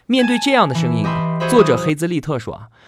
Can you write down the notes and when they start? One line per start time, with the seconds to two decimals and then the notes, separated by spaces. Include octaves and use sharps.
0.19 G#5 A5 G#6
0.75 E3 E4
1.04 G4 D#5 E5 B5 C6
1.40 F#4 G#4 C5 E5 B5
1.56 F#3 E4 D#6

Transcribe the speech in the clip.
面对这样的声音呢，作者黑兹利特说啊，